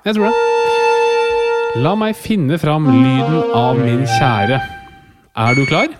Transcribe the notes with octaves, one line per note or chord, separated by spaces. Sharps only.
A#4 A5
C4
A#3
A#2
G5
C#7